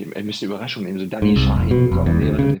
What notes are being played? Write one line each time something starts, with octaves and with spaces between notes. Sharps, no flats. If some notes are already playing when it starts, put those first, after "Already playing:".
G#2
C2
F1
B2
F1
E2
D2
C#3